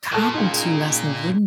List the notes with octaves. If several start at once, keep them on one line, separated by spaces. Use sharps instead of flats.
A#2 A4 A5 C#6
C#2 D#4